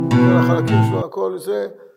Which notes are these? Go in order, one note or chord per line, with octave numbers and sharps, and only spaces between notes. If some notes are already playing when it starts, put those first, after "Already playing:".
Already playing: C3 E3
B2
A2